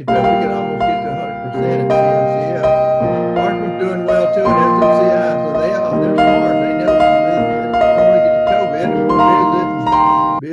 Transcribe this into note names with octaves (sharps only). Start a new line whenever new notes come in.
A#2 G3 A#3 F5
G5
F5
F5
C3 G3 A#3
D#5 G5
D#5 G5
A#2 F3 A#3
F5
D#5
A#2 F3 A#3 G5 C6
D#5 G5
D#5
D#3 G3 A#3
F5
D#5
D#5
F5
A#2 A#3
F5
D#5
D#5
F5
D#3 G3 A#3
C6
F5 A#5
A#5
G5 C6